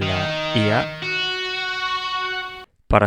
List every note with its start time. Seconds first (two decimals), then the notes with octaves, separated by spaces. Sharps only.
0.02 D#3
1.02 F#4